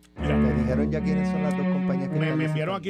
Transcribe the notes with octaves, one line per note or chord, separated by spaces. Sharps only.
D2
F#3
D#3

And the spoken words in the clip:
mira, te dijeron ya quiénes son las dos compañías que me, están me enviaron aquí